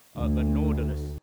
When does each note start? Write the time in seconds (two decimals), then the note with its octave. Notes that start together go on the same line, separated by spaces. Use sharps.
0.18 D2